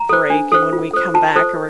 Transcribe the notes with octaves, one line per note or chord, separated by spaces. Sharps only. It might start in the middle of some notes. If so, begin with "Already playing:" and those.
Already playing: A#5
A4 C5
D4
A4 C5
F4
A4 C5
F4 A5
A4 C5